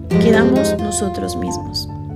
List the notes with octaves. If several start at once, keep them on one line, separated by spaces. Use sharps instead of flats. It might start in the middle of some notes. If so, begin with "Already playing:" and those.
G2 F3 G#3 G4
C4
D#4
F4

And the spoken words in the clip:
quedamos nosotros mismos,